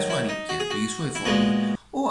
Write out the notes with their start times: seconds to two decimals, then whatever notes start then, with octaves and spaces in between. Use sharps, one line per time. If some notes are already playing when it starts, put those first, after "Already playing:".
Already playing: D#3 F#3
0.10 E4
0.29 D#4
0.49 F#4
0.60 G#4
0.70 F#4
1.15 E4
1.25 A#2 G#3 B3 F#4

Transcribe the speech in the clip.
sua nicchia per i suoi follower. O